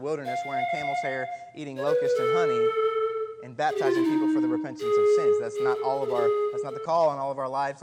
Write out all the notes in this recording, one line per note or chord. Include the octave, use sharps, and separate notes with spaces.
F5
C#5
B4
B4
A4
G#4
G4
F4
E4
D#4
G#4
G#4
G#4
A4
A4
G#4
G4
G#4
A4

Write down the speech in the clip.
wilderness wearing camel's hair, eating locust and honey, and baptizing people for the repentance of sins. That's not all of our that's not the call on all of our lives.